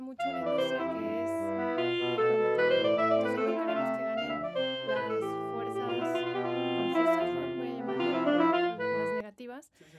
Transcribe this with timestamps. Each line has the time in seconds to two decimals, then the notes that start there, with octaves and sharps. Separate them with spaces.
0.18 F2 F5
0.32 E5
0.38 E3
0.45 D5
0.58 C3 C5
0.69 C5
0.78 F2 E4
0.88 E4
0.97 G2
1.17 G2
1.38 G2
1.58 B3
1.77 B2 F4
1.97 B2
2.16 B2 A4
2.36 B2
2.56 E3 B4
2.70 C5
2.76 A2
2.83 D5
2.96 A2 E5
3.09 D5
3.16 C4
3.22 B4
3.36 A3 A4
3.46 F4
3.55 A3 E4
3.66 F4
3.75 C3 E5
3.96 C3
4.15 D2 F5
4.28 E5
4.36 F3
4.42 D5
4.55 C3 C5
4.74 C3
4.88 C5
4.95 A2 B4
5.07 A4
5.14 E3
5.21 G4
5.35 A2
5.54 A2
5.73 B2 G4
5.87 F4
5.94 B3
6.01 E4
6.13 B2 F4
6.24 F4
6.33 B2 G4
6.44 F4
6.53 C4
6.74 F3
6.93 F3 E4
7.06 E4
7.13 E2
7.19 F4
7.33 C3
7.52 C3
7.73 B3
7.85 G4
7.92 C3
7.98 F4
8.12 F3 E4
8.25 D4
8.32 F3
8.38 E4
8.51 F3 F4
8.72 A2
8.78 B4
8.91 E3